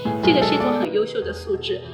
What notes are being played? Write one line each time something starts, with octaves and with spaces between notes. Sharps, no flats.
A2 G#4
B1 G#4
G#3 A4
B3 D5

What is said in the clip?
这个是一种很优秀的素质。